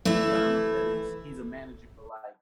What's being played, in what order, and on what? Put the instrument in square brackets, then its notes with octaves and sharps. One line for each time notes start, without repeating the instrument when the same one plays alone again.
[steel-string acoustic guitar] E3 A3 E4